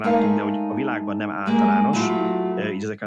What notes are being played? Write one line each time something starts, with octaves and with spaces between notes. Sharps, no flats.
G#3 A3 D#4 A#4 C#5 F5
G3 G#3 A#3
F#3 G3 A3 E4 F4 G4